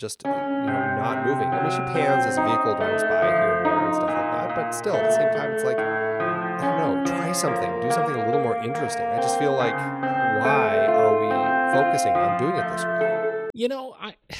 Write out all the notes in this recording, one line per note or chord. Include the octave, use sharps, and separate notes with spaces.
C#4
C3
C3
F#3
C4
D#4
A3
F3
D#4
A#2
A#2
A3
A3
A2
F3
C#4
F3
A#3
A#3
A#3
A#3
C4
C#3
C4
A3
F4
C4
F4
F3
A3
A4